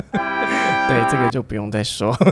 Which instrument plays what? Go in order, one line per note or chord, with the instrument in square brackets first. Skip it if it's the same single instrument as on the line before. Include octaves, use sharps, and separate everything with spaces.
[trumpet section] G3 C4 E4 G4 G5